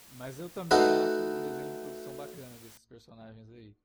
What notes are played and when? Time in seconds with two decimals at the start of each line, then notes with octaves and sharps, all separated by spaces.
0.71 A3 D#4 F#4 B4